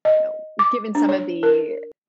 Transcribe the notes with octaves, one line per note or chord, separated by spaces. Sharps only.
D#5
D6
D4
C#5
A#4